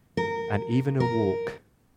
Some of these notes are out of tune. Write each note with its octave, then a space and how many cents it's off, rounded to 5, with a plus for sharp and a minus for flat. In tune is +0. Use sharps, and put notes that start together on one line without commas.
A#4 -20
A#4 +0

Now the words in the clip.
and even a walk